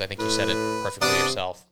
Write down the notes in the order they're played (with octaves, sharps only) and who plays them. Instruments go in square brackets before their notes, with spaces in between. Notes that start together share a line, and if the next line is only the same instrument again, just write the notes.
[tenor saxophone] A2 [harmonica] B4
[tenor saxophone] C3 [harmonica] B3 D5 D#6 [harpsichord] D4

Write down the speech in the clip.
I think you said it perfectly yourself.